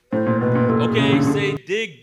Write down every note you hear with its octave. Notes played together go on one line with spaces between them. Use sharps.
A2 C5
A#2
B2 B4
A#2
A#2 A4
G#4
C#3
D3 A4
D3 G#4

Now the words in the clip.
Okay, say, dig deep.